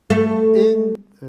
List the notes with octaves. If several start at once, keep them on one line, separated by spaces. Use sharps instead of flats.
A3